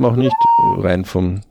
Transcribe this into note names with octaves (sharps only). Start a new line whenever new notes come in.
G4
C#5
A5
A#5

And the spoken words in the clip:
man auch nicht, rein vom